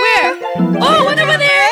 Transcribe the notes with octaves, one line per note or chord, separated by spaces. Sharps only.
F4 F#6
A#4 C5 F5 A5
F3 F#3 A3 B3 E4
G#4 D5 E5 G5
D3 D#4 C5 C#6 A#6
C#6 D6 E6 G#6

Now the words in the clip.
Where? 어, 저기 one over 저쪽에, there.